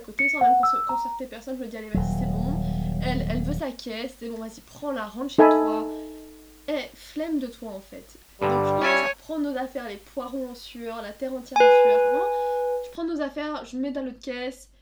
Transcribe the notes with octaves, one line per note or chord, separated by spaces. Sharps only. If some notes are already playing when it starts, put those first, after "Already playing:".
C#7
F#5
E6
A#5
D#1 F#3
D#4 A4 E5 G#5 A5 B5
G2 D3 G3
C#4 C#5 D5 E5 G#5
B4 G#5